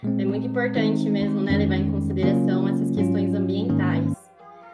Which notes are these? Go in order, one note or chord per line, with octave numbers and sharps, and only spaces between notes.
A#2 G#3 C4
D#3 G#3 C4 D#4
F2 D#3 G#3 C#4
C#3 F#3 A#3 C#4 F4
G#2 F#3 C#4 F4
G#2 D#3 A#3 C#4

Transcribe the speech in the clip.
É muito importante mesmo, né, levar em consideração essas questões ambientais.